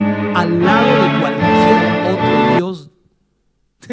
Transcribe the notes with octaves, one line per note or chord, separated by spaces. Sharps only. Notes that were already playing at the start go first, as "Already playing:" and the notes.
Already playing: G#2 G#3 D4
D3 F3 A3 C#4
A2 F3 A3 D4
B2 A3 D4